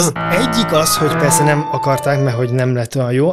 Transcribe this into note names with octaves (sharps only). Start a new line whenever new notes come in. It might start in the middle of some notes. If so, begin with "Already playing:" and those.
A1
D#6
B1
E3
A5
D5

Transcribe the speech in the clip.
Az egyik az, hogy persze nem akarták, mert hogy nem lett olyan jó.